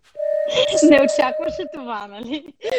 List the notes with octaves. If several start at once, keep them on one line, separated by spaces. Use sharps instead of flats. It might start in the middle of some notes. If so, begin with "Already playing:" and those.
D5 D#5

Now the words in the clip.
Не очакваше това, нали?